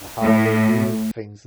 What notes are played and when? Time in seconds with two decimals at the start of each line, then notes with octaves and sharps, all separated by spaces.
0.23 A2